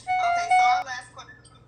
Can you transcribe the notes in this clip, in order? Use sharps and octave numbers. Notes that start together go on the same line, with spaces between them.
F#5
F5
F#5